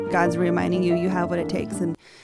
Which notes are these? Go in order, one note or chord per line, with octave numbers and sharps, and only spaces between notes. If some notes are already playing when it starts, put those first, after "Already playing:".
Already playing: G2 A#4
D3 F3
A#2 D5
A3 D4
A2
E3 G3 A#3
E2 E5
D3 A3
F2
E3 A#3 D4
A2
G3 D4